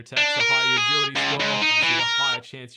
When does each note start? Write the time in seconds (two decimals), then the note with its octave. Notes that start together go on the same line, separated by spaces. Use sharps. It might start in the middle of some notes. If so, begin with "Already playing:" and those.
0.17 D4
0.41 A#4
0.78 G#4
1.17 C#2
1.41 G#2
1.62 D#4
1.83 E3
2.00 A#4